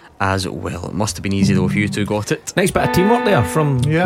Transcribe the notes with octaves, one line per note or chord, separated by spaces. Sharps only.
A#2 D3 G3 G#3
B3 A4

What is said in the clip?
as well. It must have been easy though if you two got it. Nice bit of teamwork there from yeah.